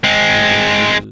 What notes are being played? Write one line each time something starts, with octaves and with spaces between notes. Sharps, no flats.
G#3 C4